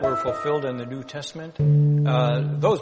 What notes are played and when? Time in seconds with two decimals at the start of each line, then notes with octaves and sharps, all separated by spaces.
0.04 E5
0.28 D#5
1.59 D3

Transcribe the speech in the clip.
were fulfilled in the New Testament. Uh, those